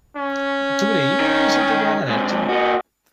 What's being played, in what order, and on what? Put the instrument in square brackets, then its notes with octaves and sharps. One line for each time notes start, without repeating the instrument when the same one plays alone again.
[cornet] C#4
[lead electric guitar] D#3
G#2 C3
[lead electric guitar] A#3 F#4 [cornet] D#5